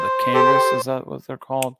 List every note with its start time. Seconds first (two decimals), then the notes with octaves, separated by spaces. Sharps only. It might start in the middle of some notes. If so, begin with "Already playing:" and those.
Already playing: C5
0.34 G4 A4 C5